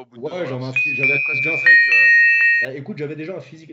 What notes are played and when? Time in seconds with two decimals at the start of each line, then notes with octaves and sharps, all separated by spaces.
0.76 D#7
1.03 D7
1.66 A#6
1.92 E7
2.41 A#6